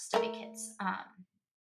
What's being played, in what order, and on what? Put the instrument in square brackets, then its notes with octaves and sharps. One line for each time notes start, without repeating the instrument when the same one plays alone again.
[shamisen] A3 A#4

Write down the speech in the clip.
study kids. Um,